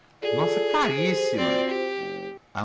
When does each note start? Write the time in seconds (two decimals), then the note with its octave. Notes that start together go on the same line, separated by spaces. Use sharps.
0.22 F4 G#4 A4 D5
0.96 G4 A4 C5
1.37 C4 F4 F#4 C5 D5
1.68 G4
1.96 F#1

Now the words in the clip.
Nossa caríssima. A